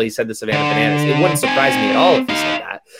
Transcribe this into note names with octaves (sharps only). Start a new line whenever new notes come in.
D3
C4 G#5
D#4 F5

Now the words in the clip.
He said the Savannah Bananas. It wouldn't surprise me at all if he said that.